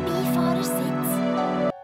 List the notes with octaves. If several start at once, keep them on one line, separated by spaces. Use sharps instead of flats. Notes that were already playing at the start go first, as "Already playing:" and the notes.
Already playing: E2 D3 F#3 B3 E5
D5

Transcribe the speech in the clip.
Beifahrersitz...